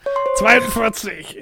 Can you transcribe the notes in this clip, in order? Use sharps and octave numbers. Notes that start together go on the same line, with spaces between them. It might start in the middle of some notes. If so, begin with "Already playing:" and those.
C#5
C6
C5
C6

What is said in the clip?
42.